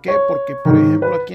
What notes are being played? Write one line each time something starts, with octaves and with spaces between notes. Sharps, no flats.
C#5
G#2 D#3
B4